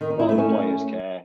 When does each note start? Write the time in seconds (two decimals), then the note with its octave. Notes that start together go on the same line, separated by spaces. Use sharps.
0.01 D#3
0.10 D#4
0.19 E4
0.29 A3
0.38 C#4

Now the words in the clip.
None of the players care.